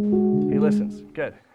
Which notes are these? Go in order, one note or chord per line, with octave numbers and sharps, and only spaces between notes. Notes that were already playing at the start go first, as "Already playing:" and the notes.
Already playing: G#3
F#4
D3
G#3